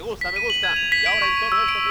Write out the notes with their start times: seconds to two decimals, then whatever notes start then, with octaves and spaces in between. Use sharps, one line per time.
0.21 B6
0.36 D#7
0.50 F#7
0.63 G#6
0.76 F7
0.92 B6
1.06 D7
1.22 C#6
1.37 D#7
1.52 E6
1.68 D7